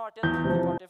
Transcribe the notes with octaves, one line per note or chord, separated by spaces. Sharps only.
E2 G6
C3
F3